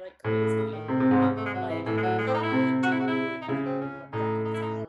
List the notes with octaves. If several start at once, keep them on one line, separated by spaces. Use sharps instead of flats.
A2 C3
C#3
C#3
D#3
C3
C3
G#2
C#3
A3
G#3
F#3
E3
A2 E3
G#3
F#3
G#3
C4
D#4
E4
C3
F#4
E4
F#4
E4
D#4
C#3 E4
C4
C#4
A2 D#4
D#4
E4
D#4